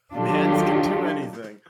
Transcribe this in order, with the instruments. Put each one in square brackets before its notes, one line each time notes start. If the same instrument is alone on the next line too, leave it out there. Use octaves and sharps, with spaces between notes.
[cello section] D#3 F#3 D4 F4 G4 A4